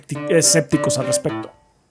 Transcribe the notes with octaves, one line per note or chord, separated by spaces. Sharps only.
D3
G3 C4
D3
G3 C4
A2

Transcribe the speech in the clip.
escépticos al respecto.